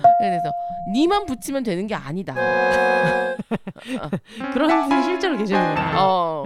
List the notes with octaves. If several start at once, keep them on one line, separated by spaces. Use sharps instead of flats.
F5
F#3 A#3 B3 C5 G#5
C4 C#4
E5 F#5 G#5 A5 D6
C#4 E4 F4 G#5 B5
D4 F#4 C5 D#5 G5 G#5
C2 F2 A5 E7
A4 F5